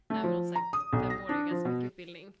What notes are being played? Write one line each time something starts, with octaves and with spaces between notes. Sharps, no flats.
A3
F3
A#5
D#6
B1
A#6
D4
F3
B2